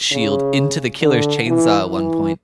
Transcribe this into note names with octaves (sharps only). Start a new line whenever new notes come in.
C#3
D3
E3
E3